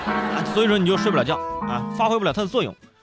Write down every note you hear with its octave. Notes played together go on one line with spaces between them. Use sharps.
G#3 A3 D#4 F#4 G4 A#4
F3 G3 G#3 E4
E4 B4
D#2 G#3 A#4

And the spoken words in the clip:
所以说你就睡不了觉啊，发挥不了它的作用。